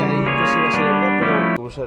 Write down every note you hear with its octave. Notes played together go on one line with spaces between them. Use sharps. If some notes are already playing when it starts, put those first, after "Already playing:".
Already playing: C#3 E3 G3
A#3 C#4 F4 G#4 C#5
G3 B3 D4
F3 A3 C#4 E4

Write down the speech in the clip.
ahí pues iba a celebrar, pero a causa